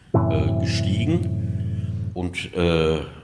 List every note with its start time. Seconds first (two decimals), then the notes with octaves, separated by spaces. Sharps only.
0.14 F#2 A2 C3 E3